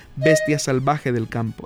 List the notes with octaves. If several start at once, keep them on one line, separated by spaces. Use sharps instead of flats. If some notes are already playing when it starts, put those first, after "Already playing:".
D#5